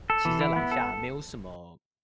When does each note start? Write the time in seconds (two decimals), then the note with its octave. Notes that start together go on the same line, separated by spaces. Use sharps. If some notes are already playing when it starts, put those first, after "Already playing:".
0.10 A4
0.25 E3
0.41 E4
0.56 B3
0.71 A4